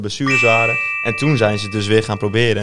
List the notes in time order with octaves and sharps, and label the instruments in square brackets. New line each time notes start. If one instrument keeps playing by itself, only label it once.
[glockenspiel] D6 A#6 B6 D7 E7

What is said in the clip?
blessures waren. En toen zijn ze het dus weer gaan proberen.